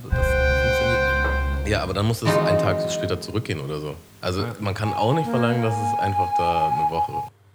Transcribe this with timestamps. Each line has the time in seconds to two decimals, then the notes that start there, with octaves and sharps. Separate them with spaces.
0.12 C#2 B2 C5 F#5 G5
2.25 E3 F#3 G#3 C4 D#4 F4
4.84 G#5
5.24 A#3
5.68 G#5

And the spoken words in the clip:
So, das funktioniert nicht. Ja, aber dann muss es einen Tag später zurückgehen oder so. Also Ja. man kann auch nicht verlangen, dass es einfach da eine Woche,